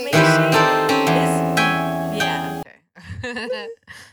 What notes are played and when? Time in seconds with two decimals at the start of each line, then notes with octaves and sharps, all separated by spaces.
0.13 D#3 E3 E4 G4 B4 C5
0.52 C4 D#4 A4 C5 D5
0.89 C4 C#4
1.07 E2
1.57 C#5 E5 G5 G#5
2.20 G#4 G5